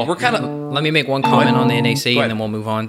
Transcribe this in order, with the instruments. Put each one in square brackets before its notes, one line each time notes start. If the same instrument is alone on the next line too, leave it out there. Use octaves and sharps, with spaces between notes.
[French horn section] D3
[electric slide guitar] C#3 A5 [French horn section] A#3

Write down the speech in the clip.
And we're kind of. Let me make one comment on the NAC and then we'll move on.